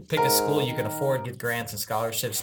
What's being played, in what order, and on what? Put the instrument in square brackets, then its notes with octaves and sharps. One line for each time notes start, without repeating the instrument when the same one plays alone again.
[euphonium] G#2 [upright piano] A#4
[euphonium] D#3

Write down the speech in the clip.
Pick a school you can afford, get grants and scholarships.